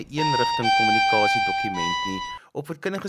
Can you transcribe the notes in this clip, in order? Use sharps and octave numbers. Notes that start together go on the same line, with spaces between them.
A#5
G5
B5